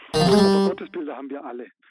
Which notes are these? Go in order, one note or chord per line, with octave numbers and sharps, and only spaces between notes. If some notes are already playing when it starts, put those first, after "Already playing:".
D#3
F3
C3
G#3
G3